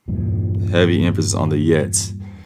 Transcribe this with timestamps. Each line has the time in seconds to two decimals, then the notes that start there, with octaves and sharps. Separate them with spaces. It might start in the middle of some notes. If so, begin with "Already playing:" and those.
0.08 E2 G2 A#2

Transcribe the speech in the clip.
heavy emphasis on the yet.